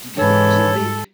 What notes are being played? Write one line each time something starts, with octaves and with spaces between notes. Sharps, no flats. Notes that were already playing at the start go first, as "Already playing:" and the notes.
G#2 E3 A4 C#5